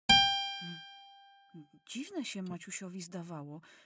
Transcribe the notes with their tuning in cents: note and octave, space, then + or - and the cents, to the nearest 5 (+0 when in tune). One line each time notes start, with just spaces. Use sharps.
G5 +20